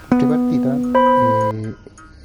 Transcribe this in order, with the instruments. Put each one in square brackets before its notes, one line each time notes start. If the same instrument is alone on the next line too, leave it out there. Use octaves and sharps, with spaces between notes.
[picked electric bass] B3
[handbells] C5 B5